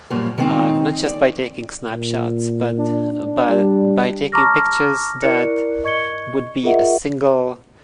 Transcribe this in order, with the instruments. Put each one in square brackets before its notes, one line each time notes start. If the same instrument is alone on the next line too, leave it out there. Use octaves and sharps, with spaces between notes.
[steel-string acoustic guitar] F#2 A#2 F3 G3
D#3 G3 G#3 C4 C#4 D#4
D5
[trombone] A#2
[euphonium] D4
D4
[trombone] G3
[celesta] A5 A#5 C#6 D6 F6 A#6
E4 A#4 D5 F#6 C#7
D#5 C#6 G#6 C#7 G7
F4 G#4 A#4 D#5 E5 F#5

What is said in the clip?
uh, not just by taking snapshots, but but by taking pictures that would be a single